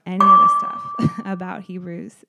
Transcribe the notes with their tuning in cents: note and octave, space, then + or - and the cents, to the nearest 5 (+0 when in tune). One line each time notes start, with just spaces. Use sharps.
D6 -10